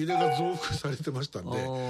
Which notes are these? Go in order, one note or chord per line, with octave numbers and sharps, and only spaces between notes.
F#5
G5
A#4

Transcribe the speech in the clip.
揺れが増幅されてましたんで